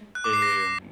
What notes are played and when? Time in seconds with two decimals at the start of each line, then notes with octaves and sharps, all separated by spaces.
0.15 F#6
0.24 D6
0.33 C7
0.42 A#6